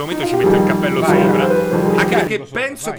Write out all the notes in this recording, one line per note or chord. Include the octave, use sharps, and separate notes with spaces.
D#4
F4
G4
F2 D#3 G3 G#4
F2 D#3 G3 F4
G#4
C5
B4
F2 D#3 G3 C5
G#4
G4